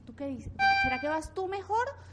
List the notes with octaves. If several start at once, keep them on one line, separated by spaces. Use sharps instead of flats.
G5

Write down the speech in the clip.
¿Tú qué dices? ¿Será que vas tú mejor?